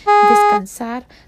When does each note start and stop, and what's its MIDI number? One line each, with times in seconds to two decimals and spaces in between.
0.07 0.57 68